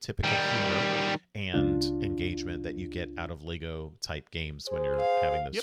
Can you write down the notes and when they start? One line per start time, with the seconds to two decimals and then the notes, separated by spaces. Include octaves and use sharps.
0.24 D#3 G3
1.54 C#2 D4 F4
4.67 G#4 C5
4.99 F5